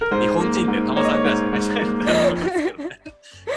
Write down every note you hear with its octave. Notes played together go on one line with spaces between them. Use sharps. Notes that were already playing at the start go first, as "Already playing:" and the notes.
A#4
G#2 C5
A#3
G#2
A#3 C#5
D#5
C#5
G#2
G#2
A#3
F2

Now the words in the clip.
日本人で玉さんぐらいしかいないじゃないのかなと思いますけどね。